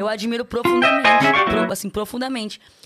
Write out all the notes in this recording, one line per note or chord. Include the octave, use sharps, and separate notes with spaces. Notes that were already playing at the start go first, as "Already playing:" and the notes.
F4
D#5 E5 G5
E4 C5 D#5 G#5
D3 C#4 G#4 E5
F#4 G4 D5 F5 C#6
F#3 A#3 E4 F#4 B4